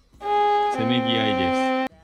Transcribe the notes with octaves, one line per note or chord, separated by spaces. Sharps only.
G#4
C4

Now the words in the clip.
せめぎ合いです。